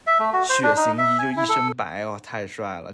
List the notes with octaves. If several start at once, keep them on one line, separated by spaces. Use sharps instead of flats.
E5
A3
F#4
C5
D4
D#4
E5
G#5
E4
A4